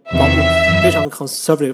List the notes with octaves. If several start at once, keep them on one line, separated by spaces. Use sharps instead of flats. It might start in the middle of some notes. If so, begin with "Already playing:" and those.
E2 C3 D#3 E5
F#2 E3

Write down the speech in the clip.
保 非常 conservative。